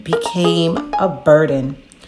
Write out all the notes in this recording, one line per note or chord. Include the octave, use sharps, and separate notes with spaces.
A#4
A#5
G#4
D4
G#5